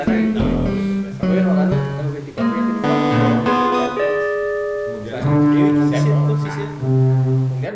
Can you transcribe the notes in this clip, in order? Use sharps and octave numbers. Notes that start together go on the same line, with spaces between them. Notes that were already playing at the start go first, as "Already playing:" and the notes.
A3
E1
G3
F#3
C#3
G#3 A#3
D3 B3
A#2 C#3 C4
B3 F4 G#4 C5
B3 D#6
G#4 D5
D3
D3
C3